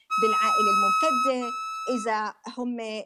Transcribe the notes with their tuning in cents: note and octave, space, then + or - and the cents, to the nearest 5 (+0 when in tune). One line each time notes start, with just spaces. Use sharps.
E6 -45
E6 -20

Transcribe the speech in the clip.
بالعائلة الممتدة إذا هم